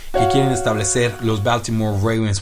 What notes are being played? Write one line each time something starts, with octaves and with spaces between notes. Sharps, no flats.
F#4 C#5 F5 F#5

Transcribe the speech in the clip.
que quieren establecer los Baltimore Ravens.